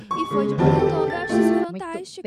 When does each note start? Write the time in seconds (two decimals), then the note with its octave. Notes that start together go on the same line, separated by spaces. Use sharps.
0.11 C#6
0.30 C#3 G#3
0.58 F1 D#3 C4 F#4 G4 A5
0.75 G4 A4
1.10 A6
1.29 A3 E4 F4 G4